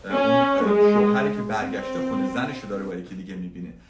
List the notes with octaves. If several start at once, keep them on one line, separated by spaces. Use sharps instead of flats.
C#4
G#3
C4